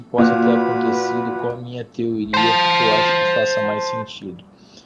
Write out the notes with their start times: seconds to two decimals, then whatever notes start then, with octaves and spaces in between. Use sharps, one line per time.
0.18 A#2 F#4 B4
2.34 C5 A5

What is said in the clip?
possa ter acontecido, qual a minha teoria que eu acho que faça mais sentido?